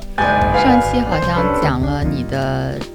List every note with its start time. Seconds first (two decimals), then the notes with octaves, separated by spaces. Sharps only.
0.18 F#1 G#2 G#5 G6 A6
0.53 B4 F5 G#5 F6
1.12 C5
1.35 C#4 D4 A4 B4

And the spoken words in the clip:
上期好像讲了你的